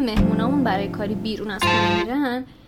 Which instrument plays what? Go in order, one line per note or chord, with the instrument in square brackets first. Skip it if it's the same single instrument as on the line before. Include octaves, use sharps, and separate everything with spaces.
[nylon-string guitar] G#2 C3 F3 [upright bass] G3 D4
[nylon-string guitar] G#2 [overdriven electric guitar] F4 A5